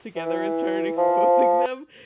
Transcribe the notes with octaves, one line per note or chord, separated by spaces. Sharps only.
E3
F3